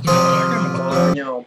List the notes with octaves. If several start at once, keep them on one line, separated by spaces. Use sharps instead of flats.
C3 F3 F4 G#4
C3 F3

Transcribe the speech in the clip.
te arraca, ¿no? Coño,